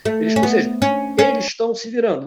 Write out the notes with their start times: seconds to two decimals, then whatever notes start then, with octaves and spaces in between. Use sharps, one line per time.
0.05 A3
0.36 C#4
0.43 B3
0.82 C#4
1.19 C#4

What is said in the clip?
Eles, ou seja, eles estão se virando.